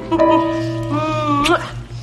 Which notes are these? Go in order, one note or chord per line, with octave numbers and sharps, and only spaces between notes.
E4 D5 D#5 B5